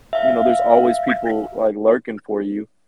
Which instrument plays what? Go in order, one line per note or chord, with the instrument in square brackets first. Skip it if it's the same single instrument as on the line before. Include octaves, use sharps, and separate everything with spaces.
[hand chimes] E5 F5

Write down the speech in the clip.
you know, there's always people like lurking for you.